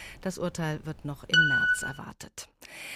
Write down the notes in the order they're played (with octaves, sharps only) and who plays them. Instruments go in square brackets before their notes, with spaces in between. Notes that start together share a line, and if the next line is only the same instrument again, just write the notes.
[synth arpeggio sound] F#6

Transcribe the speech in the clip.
Das Urteil wird noch im März erwartet.